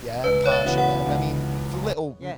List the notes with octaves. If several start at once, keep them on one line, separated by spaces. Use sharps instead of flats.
C#2 B4
C#5
E5
C#3 E3 B3 F#4
F#5
C#2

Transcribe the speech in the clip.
Yeah, partially. I mean, for little Yeah.